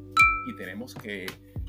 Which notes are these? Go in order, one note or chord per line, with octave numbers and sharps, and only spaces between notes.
E6 D7